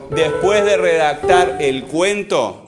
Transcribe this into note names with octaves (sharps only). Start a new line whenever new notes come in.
A4
B4
B4
A4
G4
F#4